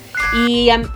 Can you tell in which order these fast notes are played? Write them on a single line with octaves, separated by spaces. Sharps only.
F#6 C7 D6 G#6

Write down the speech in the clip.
Y